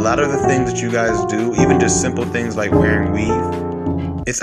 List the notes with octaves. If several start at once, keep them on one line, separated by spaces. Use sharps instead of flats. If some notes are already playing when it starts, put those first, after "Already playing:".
Already playing: G2 F3 E4
G#4
G4
A#2 F3 F#4
F#4
F4
F#4
F#2 D3 F3 G4
F#4
G4
F2 D3 F3 G#4
A4
F2 C#3 E3